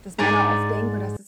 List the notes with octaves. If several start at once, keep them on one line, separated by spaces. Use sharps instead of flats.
G#2 D5 G#5 A#5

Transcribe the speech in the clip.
dass Männer oft denken, und dass das